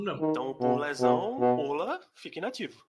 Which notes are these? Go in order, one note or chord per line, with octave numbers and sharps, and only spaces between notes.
D#3
B2
B2
B2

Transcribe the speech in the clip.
não. Então, por lesão, Ola fica inativo.